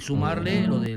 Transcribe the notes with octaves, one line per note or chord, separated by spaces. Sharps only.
G1 G#2
A#2 F#3 A3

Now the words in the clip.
sumarle lo de